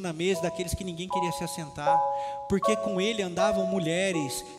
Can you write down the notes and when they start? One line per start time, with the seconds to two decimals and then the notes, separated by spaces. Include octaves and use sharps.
0.34 B4 E5 B5
1.10 C#5 G#5 B5
1.86 C#5 G#5 B5
2.62 C#5 E5 C#6
3.38 C#5 E5 C#6
4.13 F#4 B4 G#5 C#6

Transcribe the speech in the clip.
na mesa daqueles que ninguém queria se assentar, porque com ele andavam mulheres,